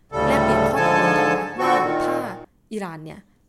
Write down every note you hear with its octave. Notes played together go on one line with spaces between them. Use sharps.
D2 A2 C#3 G3 A4
G#2 D3 F3 A4 G#5 A5
A#2 D3 C4 F#4 A4 C#6
A#2 D#3